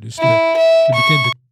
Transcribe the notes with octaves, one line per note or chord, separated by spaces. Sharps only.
E4
E5
C#6